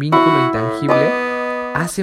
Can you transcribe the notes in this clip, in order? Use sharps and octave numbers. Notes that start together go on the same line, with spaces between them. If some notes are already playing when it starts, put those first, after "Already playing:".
E4 F#4 F#5
A2
B3 D#5 D6 D#6